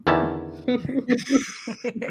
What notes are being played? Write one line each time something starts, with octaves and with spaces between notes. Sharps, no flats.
E2 D3 D#3 C#4 E4 A5